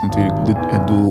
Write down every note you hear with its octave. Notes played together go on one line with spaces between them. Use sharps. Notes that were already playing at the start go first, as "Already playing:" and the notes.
Already playing: A5
G#1
C3
F1
E2 G#5
F1
C3